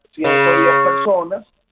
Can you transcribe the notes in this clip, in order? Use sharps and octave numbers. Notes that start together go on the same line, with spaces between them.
C#3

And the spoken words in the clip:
110 personas,